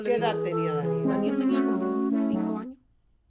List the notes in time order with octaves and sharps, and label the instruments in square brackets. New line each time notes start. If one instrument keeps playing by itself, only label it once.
[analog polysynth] E3 [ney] G#4
[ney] A4
[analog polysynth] E3 [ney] G#4
[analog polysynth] G#3 C4
[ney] G#4
[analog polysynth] C#4
C4
[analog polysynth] A3 C#4 [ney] F#4
[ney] F#4
[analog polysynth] A3 C#4 [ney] E4
[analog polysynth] F#3 A3 [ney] D#4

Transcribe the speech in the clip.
¿Y qué edad tenía Daniel? Daniel tenía como cinco años.